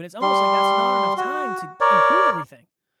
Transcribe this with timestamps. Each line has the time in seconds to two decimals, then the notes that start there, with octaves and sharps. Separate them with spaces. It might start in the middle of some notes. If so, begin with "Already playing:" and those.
0.22 G3 C6
1.18 F#4
1.81 A#4 C#5 D5